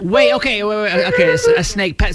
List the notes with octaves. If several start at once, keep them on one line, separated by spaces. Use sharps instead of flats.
D5
C5
B4
C5
B4
A#4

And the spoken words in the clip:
Wait, okay, wait, wait, okay. A, s- a snake pet.